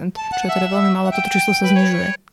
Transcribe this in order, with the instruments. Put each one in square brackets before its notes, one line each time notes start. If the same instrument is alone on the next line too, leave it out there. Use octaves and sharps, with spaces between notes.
[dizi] A5
F#5
E5
F#5
G5
B4
C#5